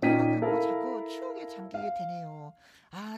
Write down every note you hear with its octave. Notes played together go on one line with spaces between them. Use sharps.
A#2 C#4 D#4 G5 B6 D#7
E4 A4 A#4 F5
F5